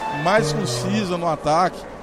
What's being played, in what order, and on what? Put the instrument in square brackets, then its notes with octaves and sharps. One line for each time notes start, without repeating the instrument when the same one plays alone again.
[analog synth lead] A5
[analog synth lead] D3 [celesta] A#4
[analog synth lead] B2